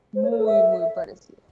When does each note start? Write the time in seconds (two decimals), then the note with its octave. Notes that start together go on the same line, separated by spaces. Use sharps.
0.16 C5
0.23 C#5
0.31 A#4
0.38 A4
0.46 E5